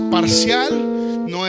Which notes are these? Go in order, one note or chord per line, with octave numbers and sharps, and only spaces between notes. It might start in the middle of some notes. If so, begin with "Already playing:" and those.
Already playing: A3 E4
E4
B4
G#4
A#3 A#4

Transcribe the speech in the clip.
parcial, no